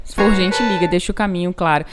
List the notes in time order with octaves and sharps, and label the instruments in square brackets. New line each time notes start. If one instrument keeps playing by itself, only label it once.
[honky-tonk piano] G#2 B4 C7 [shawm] F#4 [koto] C#5 G#5 A#5
[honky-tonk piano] A#4 [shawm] B4 [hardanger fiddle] A5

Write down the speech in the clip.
Se for urgente, liga. Deixa o caminho claro.